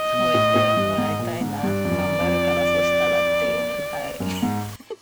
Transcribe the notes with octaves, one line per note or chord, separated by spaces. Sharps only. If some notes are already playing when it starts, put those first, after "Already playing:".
Already playing: D#5
B2
A2
A2
G2
G#2
A#2
G#2
G2 D5
F2
F#2
F2
F#2
G#2